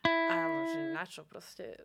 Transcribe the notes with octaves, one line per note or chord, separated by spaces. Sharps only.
E4